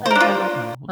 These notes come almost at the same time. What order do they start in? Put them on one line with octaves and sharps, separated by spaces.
C5 A#4 D4 F4